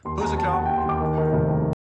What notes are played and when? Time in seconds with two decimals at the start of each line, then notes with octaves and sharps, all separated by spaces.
0.05 D#2 C6
0.21 D#2 A#5
0.37 D#2 A5
0.53 D#2 F#5
0.66 G5
0.70 D#2
0.78 C6
0.86 D#2 D6
1.01 D#3
1.18 D#3
1.33 F1
1.49 D#3